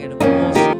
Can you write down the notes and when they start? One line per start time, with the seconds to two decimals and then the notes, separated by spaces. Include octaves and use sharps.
0.20 F2 D#3 A#3 C#4 D#4
0.55 D#3 A#3 D#4 G4